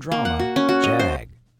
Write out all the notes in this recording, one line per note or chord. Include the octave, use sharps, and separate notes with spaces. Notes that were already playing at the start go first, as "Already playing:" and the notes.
A#3
F#5
F#4
C#4
F#4
D#5
C5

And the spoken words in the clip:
drama JAG,